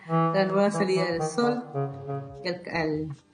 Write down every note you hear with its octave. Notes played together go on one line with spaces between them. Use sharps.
E3
E3
E3
D#3
D3
C#3
C#3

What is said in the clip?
la, nueva salida del sol y al,